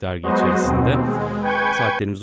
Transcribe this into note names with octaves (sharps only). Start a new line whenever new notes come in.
F#3 G#3 B3 F#4 C5 D#5
D#2 B2 C4
G#3
B4 G5 G#5 C#6 G6 G#6